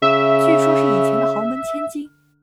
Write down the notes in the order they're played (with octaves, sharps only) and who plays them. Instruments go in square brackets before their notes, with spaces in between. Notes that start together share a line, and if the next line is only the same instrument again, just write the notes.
[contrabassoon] C#3 [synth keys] E5